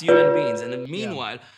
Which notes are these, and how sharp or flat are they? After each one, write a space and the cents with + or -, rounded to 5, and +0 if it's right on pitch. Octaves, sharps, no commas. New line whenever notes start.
F4 +0 B4 +0 D5 -40